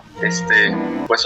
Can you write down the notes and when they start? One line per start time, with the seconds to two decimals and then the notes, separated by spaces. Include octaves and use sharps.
0.18 F3 A#4
0.64 F3 G#3 B3 C4 D4 E4